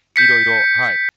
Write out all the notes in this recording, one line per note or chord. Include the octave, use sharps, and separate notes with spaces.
G6 B6 C#7